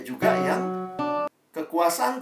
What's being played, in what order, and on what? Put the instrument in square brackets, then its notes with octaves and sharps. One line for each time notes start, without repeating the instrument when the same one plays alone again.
[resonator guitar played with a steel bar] F#3
D4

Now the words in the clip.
juga yang kekuasaan